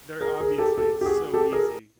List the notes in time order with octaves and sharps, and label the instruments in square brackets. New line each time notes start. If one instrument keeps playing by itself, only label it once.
[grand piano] G#4 A#4
G#4 A#4
G4 A4
G4 A4
G4
F#4 G#4
G4 A4
G#4 A#4